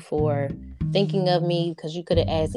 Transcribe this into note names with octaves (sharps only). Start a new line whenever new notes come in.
A#2 D#3
C2
D#3
F1 G2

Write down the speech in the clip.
for thinking of me because you could have asked